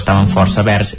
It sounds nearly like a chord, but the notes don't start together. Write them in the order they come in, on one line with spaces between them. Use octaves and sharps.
C#3 E3 A3 F#3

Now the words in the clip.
estaven força verds